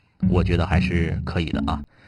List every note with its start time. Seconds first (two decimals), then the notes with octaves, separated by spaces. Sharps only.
0.23 B1 G2 F#3
0.72 D#2 C3 F#3
1.53 C#2 A3 C#4